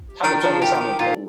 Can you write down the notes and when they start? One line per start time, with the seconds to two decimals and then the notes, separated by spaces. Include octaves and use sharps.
0.23 D#3 D4
0.35 D#3
0.43 F3
0.61 D#3 G4
0.80 D#3
0.99 A#2 F4